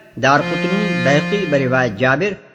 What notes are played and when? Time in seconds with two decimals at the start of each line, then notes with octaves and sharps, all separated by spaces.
0.39 F3 F4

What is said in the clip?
دار قطنی بحقی بروایت جابر،